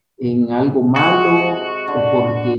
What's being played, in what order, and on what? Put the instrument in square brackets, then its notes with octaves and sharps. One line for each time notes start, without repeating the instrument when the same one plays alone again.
[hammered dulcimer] C3 G#3 [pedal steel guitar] F#4
[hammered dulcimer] D3